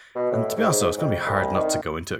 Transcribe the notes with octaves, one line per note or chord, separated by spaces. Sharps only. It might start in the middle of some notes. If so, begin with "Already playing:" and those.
B2
A2
G#2
F2
C2
D#3